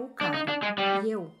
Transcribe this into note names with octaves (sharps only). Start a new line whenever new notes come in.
D4
D#4
D4
G#3
G3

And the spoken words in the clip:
o cara e eu